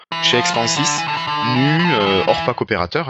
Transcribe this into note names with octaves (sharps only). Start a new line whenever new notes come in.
E3
F3
E3
D3
E3
D3
E3
D3
E3
E3
F3
F3
E3
E3